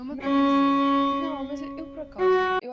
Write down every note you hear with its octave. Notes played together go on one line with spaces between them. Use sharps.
C#4
F#4